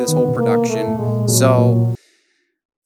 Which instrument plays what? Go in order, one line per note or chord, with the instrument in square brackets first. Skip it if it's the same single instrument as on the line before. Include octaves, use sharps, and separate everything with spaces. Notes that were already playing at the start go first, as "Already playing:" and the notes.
Already playing: [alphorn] B3
[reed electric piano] D#3
D3
B2
[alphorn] A#3
A3
[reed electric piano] A2
[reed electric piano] A#2 [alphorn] G#3
[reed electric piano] A#2 [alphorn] F#3
[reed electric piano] B2
A#2